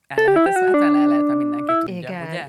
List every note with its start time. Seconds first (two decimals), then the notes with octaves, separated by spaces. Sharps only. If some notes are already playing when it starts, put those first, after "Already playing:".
0.18 A4
0.28 G4
0.36 E4
0.46 G4
0.56 F#4
0.74 D4
1.69 E4